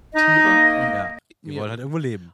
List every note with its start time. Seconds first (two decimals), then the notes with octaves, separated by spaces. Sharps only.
0.14 D#4 D#5
0.44 A#3